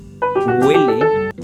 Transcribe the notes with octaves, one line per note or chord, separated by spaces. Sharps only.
B4
G4
F#4
G4
G4
A4
A4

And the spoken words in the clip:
huele